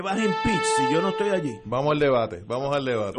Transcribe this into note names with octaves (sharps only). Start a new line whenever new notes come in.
A4